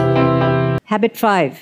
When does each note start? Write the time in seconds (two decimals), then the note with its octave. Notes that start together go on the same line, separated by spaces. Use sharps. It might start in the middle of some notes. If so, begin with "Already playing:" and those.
Already playing: E2 C3 E3 B3 E4 G4
0.16 C4 E4
0.41 E4 G4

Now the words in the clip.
Habit 5.